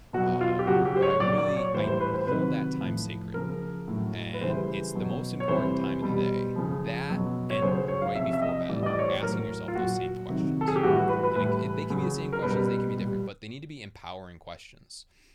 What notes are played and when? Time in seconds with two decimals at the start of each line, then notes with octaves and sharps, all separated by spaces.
0.13 B2 F#3 F#4
0.41 F4
0.59 G4
0.67 C#3 F#3 F#4
0.85 G4
0.96 C5
1.02 C#5
1.20 A#2 F#3 D5
1.38 D5
1.56 C#5
1.74 A2 E3 G3 C5
1.87 C5
2.01 B4
2.14 C5
2.27 C3 D#3 F#3 B4
2.81 A2 F3
3.34 C#3 F3 A#4
3.88 A2 F#3
4.34 B4
4.41 C#3 E3 G3 C5
4.95 B2 F#3
5.40 C#5
5.48 C3 E3 G3 C5
6.02 B2 G3
6.56 C#3 F3
7.09 B2 F#3
7.50 C#5
7.62 C#3 F#3 C5
7.75 C5
7.88 C#5
8.02 F5
8.15 C3 F3 E5
8.33 E5
8.42 D#5
8.69 A2 E3 G3 D5
8.83 D#5
8.86 D5
8.99 C#5
9.04 C5
9.22 A2 F#3 A#4
9.68 F4
9.75 A#2 F#3 F#4
10.29 C3 D#3 F#3
10.61 A4
10.68 G#4
10.76 G4
10.83 A2 E3 G3 F#4
10.96 F#4
11.09 B4
11.23 B4
11.36 A2 E3 G3 B4
11.90 C#3 F#3
12.33 A#4
12.42 B2 G3 B4
12.97 A#2 G3